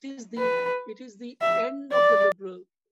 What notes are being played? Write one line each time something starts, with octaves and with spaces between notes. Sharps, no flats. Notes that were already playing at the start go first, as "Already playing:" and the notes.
B4
E5
D5